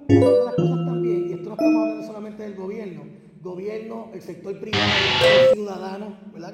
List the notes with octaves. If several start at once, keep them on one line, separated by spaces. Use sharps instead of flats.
G#2 C#4 F4 G#4
B4 D5
E3 F4
D#4 E5
G#2
D2 B2
C5 E5